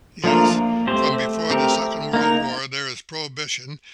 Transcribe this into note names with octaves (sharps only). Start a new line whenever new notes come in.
F3 A3 A#3 D4 F4 A#4
A3 C4 G4 C5
C4 G4 A#4
A#3 D#4 A#4